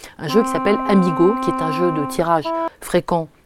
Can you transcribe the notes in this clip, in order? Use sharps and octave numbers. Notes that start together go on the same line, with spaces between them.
C4
E4